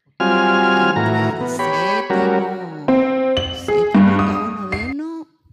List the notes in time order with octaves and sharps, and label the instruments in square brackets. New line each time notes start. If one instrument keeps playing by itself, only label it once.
[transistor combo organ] F#3 G3 C4 F4 G#5 F6
A2 E3 F#4 A#5
B3
G4 C#5 B5
F#3 G3 C#4 F#4 A#4
[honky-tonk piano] C4
F#7
G#4
G2
D#6
C7